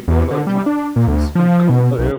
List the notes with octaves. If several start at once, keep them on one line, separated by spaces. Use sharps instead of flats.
E2
D3
G3
D4
A#2
D2
F3
B2
B1